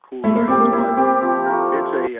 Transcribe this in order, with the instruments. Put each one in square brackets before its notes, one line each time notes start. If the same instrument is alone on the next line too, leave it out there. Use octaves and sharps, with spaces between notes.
[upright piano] A3 [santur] E4
[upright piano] A#3
[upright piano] C4 [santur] G4 D5
[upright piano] A#3
[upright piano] A#3 [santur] E4
[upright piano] C4 [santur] G4 D5
[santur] F3
A3 E4 A#4
F3